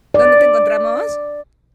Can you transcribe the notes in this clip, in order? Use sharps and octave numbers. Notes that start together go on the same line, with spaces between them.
D5